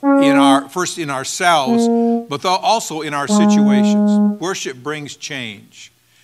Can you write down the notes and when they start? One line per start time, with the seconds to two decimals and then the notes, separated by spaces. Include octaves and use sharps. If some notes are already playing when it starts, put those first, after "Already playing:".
0.03 C#4
1.66 A#3
3.28 G#3